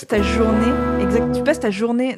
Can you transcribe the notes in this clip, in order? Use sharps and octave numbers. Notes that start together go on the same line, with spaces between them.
D2 B3 E4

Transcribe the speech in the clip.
c'est ta journée. exact. Tu passes ta journée.